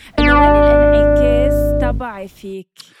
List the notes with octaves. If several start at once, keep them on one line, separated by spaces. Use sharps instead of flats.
G#1 D4